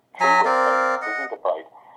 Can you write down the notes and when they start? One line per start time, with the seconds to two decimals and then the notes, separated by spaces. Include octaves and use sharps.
0.20 F#3 E5 G#5 A#5
0.45 C4 A#4 D5 F5
1.02 D#5 F#5